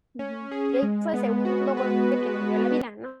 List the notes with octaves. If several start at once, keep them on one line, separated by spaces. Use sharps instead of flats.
C#4
G#4
G#3
B3
F#4
B4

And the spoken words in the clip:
Y ahí fue el segundo golpe que me dio la vida, ¿no?